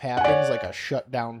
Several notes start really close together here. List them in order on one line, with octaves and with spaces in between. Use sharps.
F#5 G#5 D5 C#5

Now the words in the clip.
happens like a shutdown